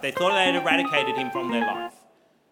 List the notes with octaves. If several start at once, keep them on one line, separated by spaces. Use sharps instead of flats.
C5
A5
C#4
G5
C#4
D#6
A4
G5
F4
A#3
G#5
F4